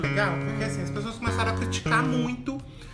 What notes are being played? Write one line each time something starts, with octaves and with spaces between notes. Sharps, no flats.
C#3
F#2
D#3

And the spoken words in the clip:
legal, porque assim, as pessoas começaram a criticar muito